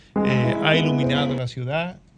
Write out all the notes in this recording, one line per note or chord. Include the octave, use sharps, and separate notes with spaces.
G#3
E4
B3
C5